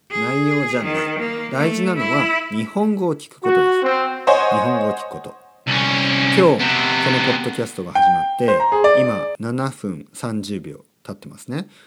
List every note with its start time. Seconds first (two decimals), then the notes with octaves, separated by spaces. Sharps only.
0.11 G#4
0.84 D#3
1.19 A#3
1.58 A3
1.97 E4
3.44 F#4
3.83 C4
4.27 C5 C#5 D#5 F#5 G#5
5.67 C2 C#4
6.61 C3 B3
7.95 G5
8.48 C5
8.60 A#5
8.72 G#4
8.84 D5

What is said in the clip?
内容じゃない。大事なのは日本語を聞くことです。日本語を聞くこと。今日 このポッドキャストが始まって今7分30秒経ってますね。